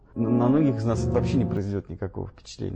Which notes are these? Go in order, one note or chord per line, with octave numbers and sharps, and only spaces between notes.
A3 C#4
D#2 G#2 B2 F3 F#3 A#3